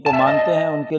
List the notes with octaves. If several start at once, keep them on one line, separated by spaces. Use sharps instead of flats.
A5
E5
D5
D#5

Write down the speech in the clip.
کو مانتے ہیں، ان کے